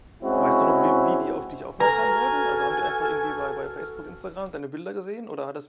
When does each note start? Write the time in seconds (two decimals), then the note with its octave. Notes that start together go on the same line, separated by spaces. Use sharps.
0.23 G#3 C4 C#4 E4 F#4
1.80 F#4 A4 B4 G#5 A#5 F6